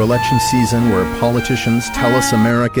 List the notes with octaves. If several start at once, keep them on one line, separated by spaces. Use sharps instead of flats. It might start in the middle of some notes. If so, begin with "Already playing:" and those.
A5
A#3 C#4
G5
C#4